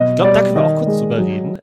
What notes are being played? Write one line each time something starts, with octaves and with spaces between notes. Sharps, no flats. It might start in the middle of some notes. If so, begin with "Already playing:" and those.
Already playing: B2 F#3 D#5
G3 D5
D#3 D#5
G#3
F#3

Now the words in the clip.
ich glaube, da können wir auch kurz drüber reden.